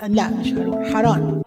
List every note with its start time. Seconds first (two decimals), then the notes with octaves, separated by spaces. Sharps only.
0.13 A3
0.29 B3
0.45 C4
0.57 A4
0.72 E5
0.89 C#4
1.05 D#3
1.17 G#4
1.29 G4